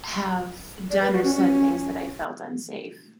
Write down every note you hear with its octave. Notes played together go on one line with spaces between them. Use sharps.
D5
B4
F#4
C#4
C#4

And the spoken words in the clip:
have done or said things that I felt unsafe.